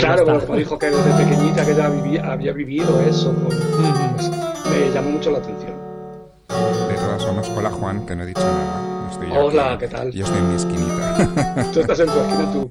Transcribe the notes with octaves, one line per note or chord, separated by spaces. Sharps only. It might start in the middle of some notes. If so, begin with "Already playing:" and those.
Already playing: B1 B2
G4
G2 D#3 F#3 F#4
E4
F4
D4
D#4
D4
D#2 D3 F3
A#4
A4
G#4
G4
F#4
F4
F4
E4
D4
D2 D3 F#3 D#4
A#1 A2 F#3 C#4
B3
C4
C#4
F4
D2 C#3 F#3
D2 C3 F3
D4
D#4
E4
F4
F#4
G4
G2 E3 A4
G4